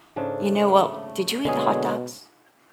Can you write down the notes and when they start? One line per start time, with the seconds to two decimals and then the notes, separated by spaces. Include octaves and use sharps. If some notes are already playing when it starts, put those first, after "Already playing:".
0.16 G#2 C#3 A3 D4
1.45 B2 D3 F#3 G#3 A#3 C#4 G#4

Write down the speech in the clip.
You know, well, did you eat hot dogs?